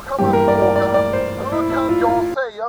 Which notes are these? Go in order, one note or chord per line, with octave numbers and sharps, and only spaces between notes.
G2 E3 G3 A#3 G4
A#4
D5
D5
D5
D5
C5
E4
E4
F4
F4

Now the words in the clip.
kan man fråga, hur kan jag säga